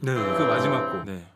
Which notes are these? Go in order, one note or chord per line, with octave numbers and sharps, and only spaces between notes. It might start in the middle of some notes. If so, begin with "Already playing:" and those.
G2 C#3 E3 C4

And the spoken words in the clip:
네네. 그 마지막 어, 공. 네.